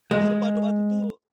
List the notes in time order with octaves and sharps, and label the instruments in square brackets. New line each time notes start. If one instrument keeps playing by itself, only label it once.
[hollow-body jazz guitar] G#3